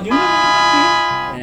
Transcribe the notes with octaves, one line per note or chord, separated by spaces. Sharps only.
F4 D#5 G#5 B5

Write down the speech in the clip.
juga lu ya berarti ya.